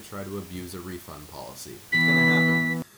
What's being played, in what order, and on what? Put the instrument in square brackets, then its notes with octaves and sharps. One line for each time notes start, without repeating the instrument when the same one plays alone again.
[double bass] E3 B3 [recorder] B6